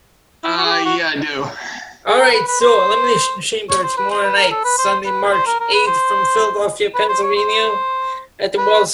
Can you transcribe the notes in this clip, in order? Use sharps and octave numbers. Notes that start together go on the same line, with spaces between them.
E4
F#4
G#4
G4
F#4
G#4
A#4
B4
B4
C5
C#5
C5
B4
C5
B4
A#4
A4
B4
C5
B4
C5
A#4
A#4
B4
C5
B4
C5
C#5
C5
B4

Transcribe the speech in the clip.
Uh, yeah, I do. All right, so Elimination Chamber tomorrow night, Sunday, March 8th from Philadelphia, Pennsylvania at the Wells